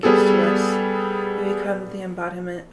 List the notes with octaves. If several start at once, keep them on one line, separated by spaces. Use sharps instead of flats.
G3 B3 G#4 A4